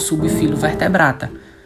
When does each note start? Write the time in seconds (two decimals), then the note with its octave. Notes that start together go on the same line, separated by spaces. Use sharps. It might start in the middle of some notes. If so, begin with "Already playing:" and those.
Already playing: G4
0.19 B1 A2 F3 G#3
0.62 G4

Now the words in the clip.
subfilo vertebrata.